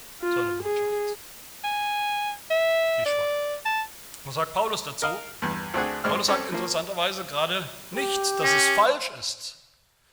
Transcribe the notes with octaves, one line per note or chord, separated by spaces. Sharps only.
F4
G#4
G#5
E5
D5
A5
A#4 D#5 F5
E2 G2
D2 A3 C4 D4 G#4 F#5
G#2 G#3 C4 D5 F6
C4 C#4 A4
F3 A#3
G4
C#4